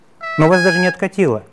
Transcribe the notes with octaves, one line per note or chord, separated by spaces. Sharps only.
E5
G#5